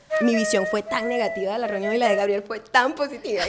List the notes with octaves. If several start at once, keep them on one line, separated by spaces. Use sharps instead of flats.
D#5
D5
E5
D#5
E5
D#5
E5
D#5